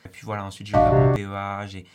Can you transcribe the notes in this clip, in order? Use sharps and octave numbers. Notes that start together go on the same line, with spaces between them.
E1 A#1 E2 D4 F#4 D#5 F5
C3